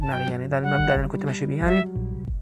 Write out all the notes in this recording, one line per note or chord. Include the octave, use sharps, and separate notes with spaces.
A5
F#3 G5
G3 F#5
G3
F#3 E5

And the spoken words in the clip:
دماغي. يعني ده المبدأ اللي أنا كنت ماشي بيه يعني.